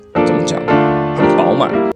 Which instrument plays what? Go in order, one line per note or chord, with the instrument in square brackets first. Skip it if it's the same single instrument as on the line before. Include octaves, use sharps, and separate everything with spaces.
[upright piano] F3 A#3 D4 A4
D3 A3 D4 F4 A4
F3 A3 D4 G4 A#4
G3 A#3 E4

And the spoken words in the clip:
怎么讲，很饱满，